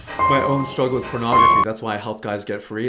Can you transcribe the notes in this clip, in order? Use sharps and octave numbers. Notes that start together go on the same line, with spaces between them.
C6
C6
C#6